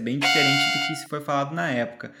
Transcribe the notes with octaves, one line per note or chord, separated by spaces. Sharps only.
F5 F#5